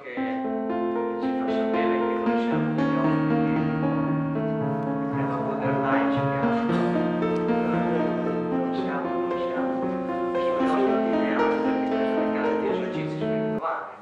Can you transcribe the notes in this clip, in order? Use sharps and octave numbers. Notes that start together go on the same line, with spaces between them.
C4
A3
F4
A#4
C4
A3
F4
A#4
A#3
D#3
C#4
D#3
A#3
D#3
C#4
D#3
A3
C#3
C#4
C#3
A3
C#3
C#4
C#3
A#3
F3
D#4
A4
A#3
F3
D#4
A4
C4
F#3
F4
C5
C4
F#3
F4
C5
C4
A3
D#4
A#4
C4
A3
D#4
A#4
F#3
D#3
A3